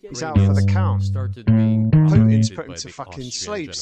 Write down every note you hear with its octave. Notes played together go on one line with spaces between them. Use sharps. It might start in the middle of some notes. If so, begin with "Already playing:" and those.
G2
A2
D#3
A2